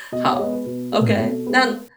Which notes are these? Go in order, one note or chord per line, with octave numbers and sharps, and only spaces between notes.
B2 D#5
C#5
G#3 B3 D#5
B4
B2
G#3 B3
B2 A4
G#3 B3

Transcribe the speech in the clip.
好，OK，、那